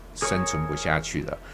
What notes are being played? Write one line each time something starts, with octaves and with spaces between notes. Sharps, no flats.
G#4 A#4 C#5 C#6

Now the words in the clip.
生存不下去了。